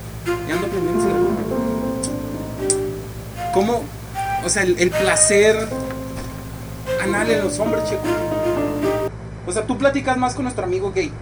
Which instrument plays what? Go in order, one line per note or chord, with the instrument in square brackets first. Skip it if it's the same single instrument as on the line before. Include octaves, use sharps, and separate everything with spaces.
[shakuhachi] F4
F4
G4
F4
[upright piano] A3
G3
G3
A3
C4
A#3
C4
D4
D#4
[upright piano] D4 [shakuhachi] G4
[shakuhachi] F5
G5
D#5
[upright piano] C4
[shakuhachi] C5
[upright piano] F4
D#4
[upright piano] D4 [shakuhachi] D5
[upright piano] D#4
[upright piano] D#4 [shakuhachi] F4
[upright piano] D#4
[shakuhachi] F4
[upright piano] D4
[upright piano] D#4 [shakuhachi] G4